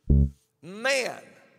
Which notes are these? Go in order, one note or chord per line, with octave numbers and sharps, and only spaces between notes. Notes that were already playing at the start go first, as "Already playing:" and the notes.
C#2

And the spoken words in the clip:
Man,